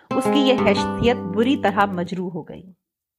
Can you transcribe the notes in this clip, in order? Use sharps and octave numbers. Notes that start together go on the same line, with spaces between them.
C4
G#3
G2
D4